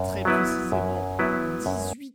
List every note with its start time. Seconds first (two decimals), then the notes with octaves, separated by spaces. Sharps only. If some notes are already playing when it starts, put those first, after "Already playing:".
Already playing: F#2
0.25 F#3 B3 E4 B4
0.72 F#2
1.19 F#3 B3 E4 B4
1.66 F#2